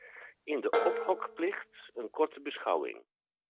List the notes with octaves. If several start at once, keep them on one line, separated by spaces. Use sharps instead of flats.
A3 A#4 F5